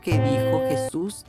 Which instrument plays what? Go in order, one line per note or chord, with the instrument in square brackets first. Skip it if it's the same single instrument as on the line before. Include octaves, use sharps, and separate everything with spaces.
[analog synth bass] A2 [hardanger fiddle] C4